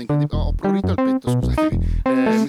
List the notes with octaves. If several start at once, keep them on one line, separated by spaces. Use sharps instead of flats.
D3
E1
G3
F#2
C4
B2
B1
D#4
E1
C4
A3